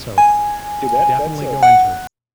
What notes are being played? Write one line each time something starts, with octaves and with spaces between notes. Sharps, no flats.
G#5
F#5